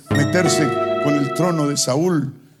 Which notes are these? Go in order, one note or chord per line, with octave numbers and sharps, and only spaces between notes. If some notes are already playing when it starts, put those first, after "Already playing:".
D2 G#2 E5 A#6
A#3 F4 F#4